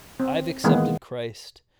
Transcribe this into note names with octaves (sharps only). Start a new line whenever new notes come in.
C4
D#3 E3 G#3 A#3 B3